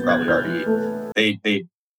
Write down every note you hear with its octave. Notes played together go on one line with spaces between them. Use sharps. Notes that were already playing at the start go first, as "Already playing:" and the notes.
Already playing: F#3 B3 G6 A6
F#6 G#6
E3 F6 G6
A3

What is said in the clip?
probably already they they